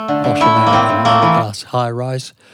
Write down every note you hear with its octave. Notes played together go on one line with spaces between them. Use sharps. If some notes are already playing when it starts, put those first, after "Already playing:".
Already playing: A3
D3
D3
A3 E4
A2
A#3
A2 C4
A2
A3 A#3
E3